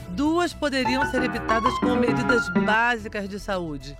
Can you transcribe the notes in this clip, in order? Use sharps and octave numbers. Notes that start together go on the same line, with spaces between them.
A5
F#6
D#2
C#6
C6
G2
B3
C#3
F6
G3